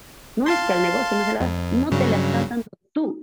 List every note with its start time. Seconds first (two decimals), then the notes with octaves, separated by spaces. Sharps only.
0.46 F5 A5 C6
1.41 F2
1.92 G2 C#3 F#3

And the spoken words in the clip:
No es que al negocio no se la das, no te la estás dando tú